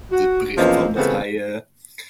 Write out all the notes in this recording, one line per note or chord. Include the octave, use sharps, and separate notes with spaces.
F#4
E2 F3 A#3 C4 C#4 D#5
C#3 E3 G3 A3 B3 C4